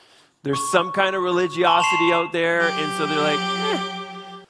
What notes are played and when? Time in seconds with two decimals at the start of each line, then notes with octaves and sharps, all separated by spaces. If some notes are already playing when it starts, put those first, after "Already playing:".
0.53 C#6
1.67 A5 C6 C#6
1.80 C7 E7 F7
2.56 F#3 G4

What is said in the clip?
There's some kind of religiosity out there, and so they're like, eh,